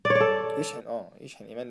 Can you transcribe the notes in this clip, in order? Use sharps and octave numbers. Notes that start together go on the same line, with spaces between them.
D5
C#5
D5
A4